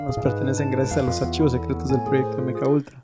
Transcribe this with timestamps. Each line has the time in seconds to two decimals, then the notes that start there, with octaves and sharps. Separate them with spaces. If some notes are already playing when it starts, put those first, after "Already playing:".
Already playing: F5
0.09 B2 G#4
0.17 A2
0.25 G#2 B4
0.41 D4
0.58 A5
0.74 B4
0.84 G#2
0.91 F2 F5
1.07 F2 F4
1.24 E2 B3
1.40 E4
1.57 A4
1.73 B3
1.89 A2 G#5
2.07 G#4
2.22 C5
2.38 F4
2.55 G#4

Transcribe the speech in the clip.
nos pertenecen gracias a los archivos secretos del proyecto MK Ultra.